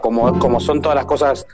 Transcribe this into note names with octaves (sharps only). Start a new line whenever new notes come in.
F2 C#3 F#3 A3 F4